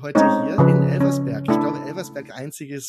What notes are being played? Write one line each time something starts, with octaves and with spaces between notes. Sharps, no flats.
G#3 A3 C4 C#4 D#4 C#5
C#3 F3 B4
C#4
A3 D4 E4